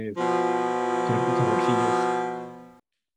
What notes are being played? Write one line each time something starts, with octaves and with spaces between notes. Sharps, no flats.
B2 F3